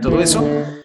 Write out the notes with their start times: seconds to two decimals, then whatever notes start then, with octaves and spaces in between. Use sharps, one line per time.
0.08 A#2 E3
0.31 D#3
0.39 D3